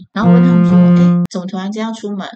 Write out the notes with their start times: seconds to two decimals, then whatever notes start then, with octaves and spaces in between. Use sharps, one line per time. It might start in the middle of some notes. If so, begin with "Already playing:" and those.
0.24 F3
0.70 F3